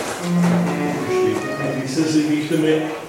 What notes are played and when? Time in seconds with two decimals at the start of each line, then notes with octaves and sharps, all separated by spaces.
0.18 F3
0.63 D3
1.01 F#4
1.33 D#5